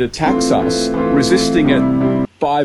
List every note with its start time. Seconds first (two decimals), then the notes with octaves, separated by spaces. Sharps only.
0.22 E3 A3 C4 F4
0.58 E3 A3 C4 F4
0.94 E3 A3 C4 F4
1.29 E3 A3 C4 F4
1.65 C3 G3 C4 E4
2.00 C3 G3 C4 E4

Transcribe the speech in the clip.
attacks us, resisting it by